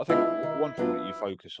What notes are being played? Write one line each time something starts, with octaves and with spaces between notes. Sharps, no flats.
G#3 B3 D4 E4 F4
D#3
F#3 B3 D4 F4